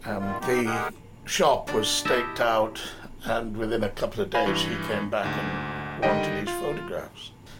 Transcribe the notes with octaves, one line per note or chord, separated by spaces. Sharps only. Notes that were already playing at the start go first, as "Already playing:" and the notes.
A2
E2 D#3 G3 F4
B3 C4 D#4 G4
D3 G#3 G4 G#4 A#4 F#5
B2 D4 D5
E4 G4 D#5 E5 G5 A5
F5 G#5 B5 A#6
G2 E3
D2 G#2
D3 D#3 G3 D#5 G5
F4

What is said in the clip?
Um, the shop was staked out, and within a couple of days, he came back and wanted his photographs.